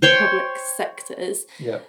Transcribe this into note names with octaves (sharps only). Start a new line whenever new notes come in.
C5 C#5 G5 C6